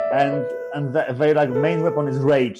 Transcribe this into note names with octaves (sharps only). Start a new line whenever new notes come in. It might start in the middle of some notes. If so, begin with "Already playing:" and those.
Already playing: D5 E5
C#5
B4
B4
A4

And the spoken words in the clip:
And and the, their like main weapon is rage.